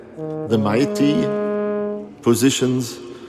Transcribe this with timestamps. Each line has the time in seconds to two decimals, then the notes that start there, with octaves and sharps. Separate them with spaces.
0.17 D#3
0.49 C#3
0.81 G#3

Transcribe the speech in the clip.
the mighty positions